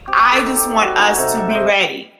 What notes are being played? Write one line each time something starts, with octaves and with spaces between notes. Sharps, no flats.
C4 G4
A4
D#3
G4
G3 F#4
D#4
C3 A4
E5
C5 D#5